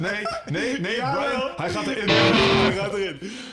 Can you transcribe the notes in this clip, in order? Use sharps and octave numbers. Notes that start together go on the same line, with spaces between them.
F#3 A3 E4 D5
A3 C4 G4